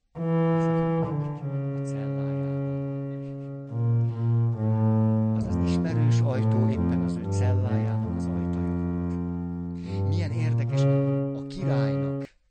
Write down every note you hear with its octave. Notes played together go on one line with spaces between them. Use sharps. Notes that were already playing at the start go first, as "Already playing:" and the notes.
E3
D3
C#3
A#2
A#2
A2
F2
A#2
A2
F2
G2
A2
F2
G2
A#2
C#3
C#3